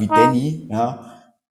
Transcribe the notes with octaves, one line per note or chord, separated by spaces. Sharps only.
D#4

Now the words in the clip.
wie Danny, ja,